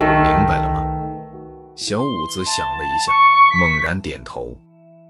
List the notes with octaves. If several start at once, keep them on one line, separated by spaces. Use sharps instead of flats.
C2 D#3 A3
C6
A5
C#6
B6